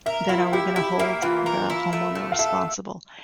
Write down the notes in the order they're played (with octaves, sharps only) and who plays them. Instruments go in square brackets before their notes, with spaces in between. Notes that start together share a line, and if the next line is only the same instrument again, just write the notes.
[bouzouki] A#4 [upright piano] E5
[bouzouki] E4 [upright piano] F4 F5
[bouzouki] E4 [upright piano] G4 G5
[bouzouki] E4 [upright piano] G4 G5
[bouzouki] A#3 [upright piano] E5
[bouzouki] E3 [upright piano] F4 F5
[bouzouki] A#4
E4
A3
A3
[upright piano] F5
[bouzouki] A4 [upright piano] E5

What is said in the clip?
then are we going to hold the homeowner responsible?